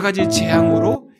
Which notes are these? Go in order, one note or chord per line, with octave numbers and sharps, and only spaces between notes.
A2 E4
A2
A2 E4
A3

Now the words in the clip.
가지 재앙으로